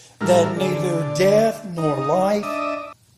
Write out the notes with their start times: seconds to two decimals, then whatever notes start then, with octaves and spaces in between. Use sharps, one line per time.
0.21 A2 E3 F#3 G3 A#4 F6
0.57 D3 G#4 G#5
1.78 D#4
2.43 D4 D#5 E5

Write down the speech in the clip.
that neither death nor life,